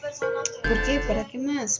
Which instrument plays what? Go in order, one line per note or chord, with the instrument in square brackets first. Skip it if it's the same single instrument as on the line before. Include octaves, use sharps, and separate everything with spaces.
[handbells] A#4 C5
[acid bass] F1 [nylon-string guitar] D3 [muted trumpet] A5 [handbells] G6